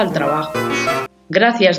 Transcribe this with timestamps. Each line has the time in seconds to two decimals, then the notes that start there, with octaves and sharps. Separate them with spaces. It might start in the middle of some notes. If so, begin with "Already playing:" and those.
0.10 D#3 E3 A#3
0.23 D#5 C6 E6
0.54 A#2 G4 B4
0.70 C#4 F#4
0.87 C3 A#3 G4 E5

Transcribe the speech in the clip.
al trabajo Gracias